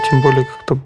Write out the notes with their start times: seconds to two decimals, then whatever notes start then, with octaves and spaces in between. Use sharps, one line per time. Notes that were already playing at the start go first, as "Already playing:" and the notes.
Already playing: A4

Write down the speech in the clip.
тем более как-то